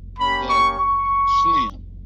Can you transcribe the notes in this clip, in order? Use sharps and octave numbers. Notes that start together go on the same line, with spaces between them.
A#3 C#4 G4 B5
C#6
C#6